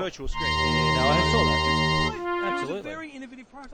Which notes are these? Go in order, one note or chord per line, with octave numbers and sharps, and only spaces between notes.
D#2 A#5 C6
F4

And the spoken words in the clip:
a virtual screen. Yeah, yeah. No, I So saw that. It was quite. Absolutely. It was a very innovative product.